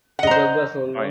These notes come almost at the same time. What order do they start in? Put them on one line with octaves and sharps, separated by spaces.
F#5 D#5 A#5 C5